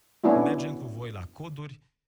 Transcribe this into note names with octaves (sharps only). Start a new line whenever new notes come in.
B3 C#4 D4 E4 F#4